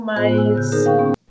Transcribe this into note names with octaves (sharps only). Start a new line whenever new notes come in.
A2 B3 F4 G#4 C5 F#6
G#5 E6 F#6
G2 C#3 G6
D3 A#3 D#4 G#4 A#4 C5
F5 G5 C#6
B3 C#4